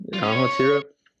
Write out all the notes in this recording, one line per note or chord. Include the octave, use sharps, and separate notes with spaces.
F4
C#4
C#5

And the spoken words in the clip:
然后其实